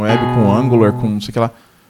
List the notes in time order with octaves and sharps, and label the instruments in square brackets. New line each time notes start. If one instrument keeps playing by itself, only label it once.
[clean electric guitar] B2 G#4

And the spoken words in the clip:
web, com Angular, com não sei o que lá.